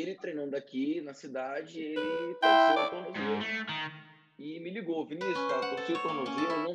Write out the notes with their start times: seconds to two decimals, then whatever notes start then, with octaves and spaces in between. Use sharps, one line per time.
1.96 B4
2.43 E4 E5 G5 C6
2.76 A4 C#5 D5
3.16 G#2
3.41 A3
3.69 D#3
5.21 B4
5.35 C#4
5.49 C5
5.62 F#5
5.77 A4
5.95 C#5
6.08 A#3
6.26 C#4
6.38 A4
6.50 E4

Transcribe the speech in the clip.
ele treinando aqui na cidade, ele torceu o tornozelo e me ligou, Vinícius, cara, torci o tornozelo, não